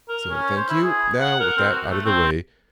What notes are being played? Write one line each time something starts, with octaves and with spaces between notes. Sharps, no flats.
A#4
C#4
C5
E4
G#4
F#5
A#4
C4
F#4
A3
C4